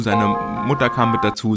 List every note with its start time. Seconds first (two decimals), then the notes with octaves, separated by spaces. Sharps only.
0.10 A#4 C5 F5 G#5 C6
0.34 G#4
0.56 F4
0.78 A#3
1.01 C4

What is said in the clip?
Seine Mutter kam mit dazu,